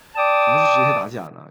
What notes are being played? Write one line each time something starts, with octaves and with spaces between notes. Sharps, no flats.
D5 G5 A5 D6 D#6